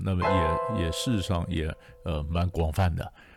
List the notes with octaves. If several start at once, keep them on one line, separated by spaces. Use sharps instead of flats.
B4 C5 E5 G#5 A5 C6